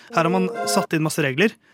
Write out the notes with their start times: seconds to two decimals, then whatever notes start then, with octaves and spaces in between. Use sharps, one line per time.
0.10 A#3
0.54 G#3 C5 F5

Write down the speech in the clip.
her har man satt inn masse regler,